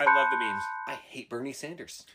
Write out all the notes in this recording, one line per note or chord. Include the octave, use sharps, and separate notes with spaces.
A5 B5 C6 F#6 G6 C#7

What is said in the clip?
I love the memes. I hate Bernie Sanders.